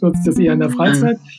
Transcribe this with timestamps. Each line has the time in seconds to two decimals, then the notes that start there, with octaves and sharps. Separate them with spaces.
0.14 F3
0.25 B3
0.36 B3
0.47 B3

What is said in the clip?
Nutze ich das eher in der Freizeit? Mhm.